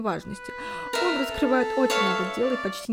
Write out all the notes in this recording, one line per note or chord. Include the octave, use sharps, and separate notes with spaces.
B4
A#4 E5
A4
C#5 E5 F5
D5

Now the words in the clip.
важности. Он раскрывает очень много дел и почти